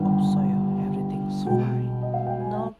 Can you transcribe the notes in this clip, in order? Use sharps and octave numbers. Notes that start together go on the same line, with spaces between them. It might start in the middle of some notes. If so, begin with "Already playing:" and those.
Already playing: G1 G2 D#3
B1 B2 G#3 G5
D#5
F5
G5
G#5
G5